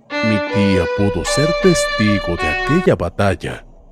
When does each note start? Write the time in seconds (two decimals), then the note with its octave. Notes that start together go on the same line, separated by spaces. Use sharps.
0.11 D4
0.49 B4
1.25 D5
1.63 D5
2.38 F#4